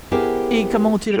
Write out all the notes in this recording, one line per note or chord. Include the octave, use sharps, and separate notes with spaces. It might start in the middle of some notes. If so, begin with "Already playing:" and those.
B3 E4 G4 G#4 A#4 C5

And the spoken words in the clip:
Et comment ont-ils je...